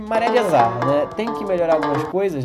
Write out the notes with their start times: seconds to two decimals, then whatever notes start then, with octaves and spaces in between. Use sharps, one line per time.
0.15 F3
0.27 A3
0.37 G#3
0.49 F3
0.60 F#3
0.82 E3
1.27 D3
1.72 D#3
1.83 D3
1.95 D#3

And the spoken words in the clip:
maré de azar, né? Tem que melhorar algumas coisas,